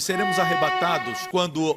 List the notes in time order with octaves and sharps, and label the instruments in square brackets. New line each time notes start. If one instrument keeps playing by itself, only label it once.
[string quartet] F#4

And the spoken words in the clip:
seremos arrebatados quando